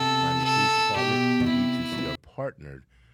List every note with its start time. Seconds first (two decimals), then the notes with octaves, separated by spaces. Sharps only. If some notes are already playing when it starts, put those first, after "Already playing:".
Already playing: C3 A4
0.44 A4
0.96 B2 G4
1.40 B2
1.46 C3 E4
1.92 F#3
1.98 C3 E3